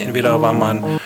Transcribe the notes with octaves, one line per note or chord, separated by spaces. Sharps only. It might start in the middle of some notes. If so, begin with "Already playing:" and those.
Already playing: G#2
D#3
G#2
D#3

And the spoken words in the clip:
Entweder war man,